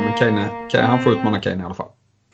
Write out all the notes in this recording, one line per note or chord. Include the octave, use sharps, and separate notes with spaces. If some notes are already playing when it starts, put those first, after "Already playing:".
Already playing: A#3
C4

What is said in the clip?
Men Kane, Kane, han får utmana Kane i alla fall.